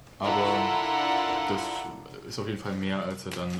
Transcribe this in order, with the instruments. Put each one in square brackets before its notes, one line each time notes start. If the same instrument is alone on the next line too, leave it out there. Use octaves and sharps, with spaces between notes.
[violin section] D4 E4 F4 A4 A#4 F#5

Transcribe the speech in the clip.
aber das ist auf jeden Fall mehr, als er dann.